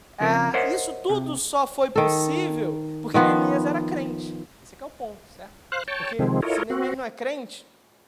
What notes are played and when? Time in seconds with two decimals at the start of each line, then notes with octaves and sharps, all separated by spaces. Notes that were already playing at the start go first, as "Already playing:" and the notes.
0.20 F2 C#3 F3 C4 A#4
0.54 A#4 C5 C#5 D#5 E5 F#5
1.09 C3
1.96 D#3 A4
3.14 D#3 F3 B3
5.72 C5 F5 F#6
5.88 C#5 G5 A5
6.19 C3 D#3 F3 G#3 C4
6.42 E4 F4 A4 A#4 C#5 D#5
6.70 C4 F#4